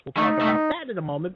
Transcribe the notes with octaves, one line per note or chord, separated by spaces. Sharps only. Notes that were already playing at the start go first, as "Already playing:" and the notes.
A3 D#4
A3